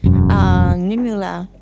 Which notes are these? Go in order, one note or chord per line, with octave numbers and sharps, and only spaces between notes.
E1 F#2